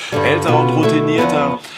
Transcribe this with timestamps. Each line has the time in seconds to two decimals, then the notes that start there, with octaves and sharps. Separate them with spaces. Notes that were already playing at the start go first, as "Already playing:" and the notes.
0.12 G2 D3 G3
0.48 B2 B3 F4
0.83 B2 A3 E4 A4 E5
1.18 E2 C3 F3 B3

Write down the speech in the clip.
älterer und routinierter